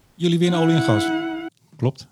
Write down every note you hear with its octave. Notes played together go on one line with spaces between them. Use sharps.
E4 F#5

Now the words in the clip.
Jullie winnen olie en gas. Klopt.